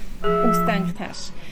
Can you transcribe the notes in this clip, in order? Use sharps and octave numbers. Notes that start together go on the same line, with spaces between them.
F3 G#4 E5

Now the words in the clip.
ausdenkt hast.